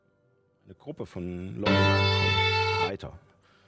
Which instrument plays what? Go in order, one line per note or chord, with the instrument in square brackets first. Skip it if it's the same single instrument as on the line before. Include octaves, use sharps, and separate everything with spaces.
[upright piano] G2 [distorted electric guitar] A4